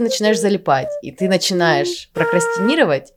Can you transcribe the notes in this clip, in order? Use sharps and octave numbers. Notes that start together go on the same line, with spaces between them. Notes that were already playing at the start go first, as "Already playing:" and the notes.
C5
A#4
D#5
D5
D#5
F4
A#4